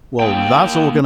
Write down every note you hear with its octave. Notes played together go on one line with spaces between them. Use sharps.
A#3 G5